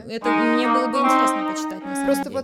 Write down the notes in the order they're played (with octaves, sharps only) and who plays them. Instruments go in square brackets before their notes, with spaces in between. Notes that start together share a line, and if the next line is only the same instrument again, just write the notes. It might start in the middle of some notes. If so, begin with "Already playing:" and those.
[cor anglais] G#3 [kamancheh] D#4
[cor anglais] A#3
C#4
[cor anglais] C4 [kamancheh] D#4
[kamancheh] C#4